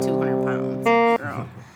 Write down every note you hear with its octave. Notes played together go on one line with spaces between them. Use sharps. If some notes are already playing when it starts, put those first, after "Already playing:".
Already playing: C3 G3
A#3